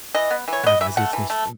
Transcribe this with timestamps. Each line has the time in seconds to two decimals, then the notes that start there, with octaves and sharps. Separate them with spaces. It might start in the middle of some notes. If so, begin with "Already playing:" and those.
0.15 E3 D#5
0.30 B3
0.48 E3
0.53 C#5
0.63 B3 D#5
0.81 E3 E5
0.97 A3 F#5
1.13 E3
1.30 A3